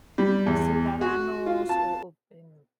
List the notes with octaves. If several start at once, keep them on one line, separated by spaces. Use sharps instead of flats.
G3
E2
F#4
F4
A5